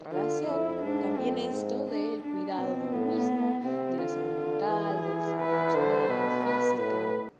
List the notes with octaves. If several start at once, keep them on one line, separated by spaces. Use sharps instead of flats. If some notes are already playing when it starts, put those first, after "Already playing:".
D3 F4
F2 E4
G#2 D4
F2 C4
G#2
D4
D4
B2 C4
A2 B3
C3 C4
D3 F4
E3 G#4
B4
D3 C5
B2 B4
B4
A2 B4